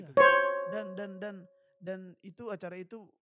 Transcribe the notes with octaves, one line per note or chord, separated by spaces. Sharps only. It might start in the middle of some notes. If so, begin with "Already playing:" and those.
C5 C#5